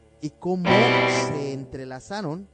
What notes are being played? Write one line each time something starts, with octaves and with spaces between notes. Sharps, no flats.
B2 G3 C4 E4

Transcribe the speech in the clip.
y cómo se entrelazaron